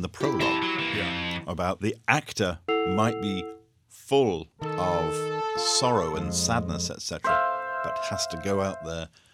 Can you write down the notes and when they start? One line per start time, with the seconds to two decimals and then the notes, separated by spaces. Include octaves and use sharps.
0.20 E4 G4
0.40 F2 E4 A5 A#5 C6
0.62 F#3
0.79 E3 A#3
0.94 F2
2.68 E4 A4 F#5 E6 C7 F7
4.62 D#3 A4
5.57 F4
6.14 F2 G#3
7.24 C5 E5 F5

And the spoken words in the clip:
the prologue Yeah, about the actor might be full of sorrow and sadness, etc., but has to go out there